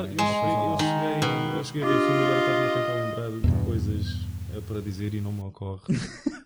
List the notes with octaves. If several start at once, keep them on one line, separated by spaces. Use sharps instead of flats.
G#3
D#3
B2
D4 F4 G4 D#5 D6
E2 G2 B2